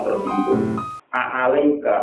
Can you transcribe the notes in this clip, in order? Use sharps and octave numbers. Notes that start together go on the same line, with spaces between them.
G3
F#5 G5 C6 D#6
F#2 A2 C3
D#6